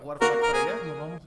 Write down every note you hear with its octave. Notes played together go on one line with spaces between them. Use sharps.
A#3 F#4 A#4
A#4
G#4